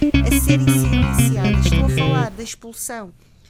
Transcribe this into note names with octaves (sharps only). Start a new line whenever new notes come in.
D4
C2 C#4
C2 C#4
C3 D4
C3 C#4
C2
B3
C2
C3 A#3
C3
G#3
C2
F3
C2 E3
C3
D#3
C3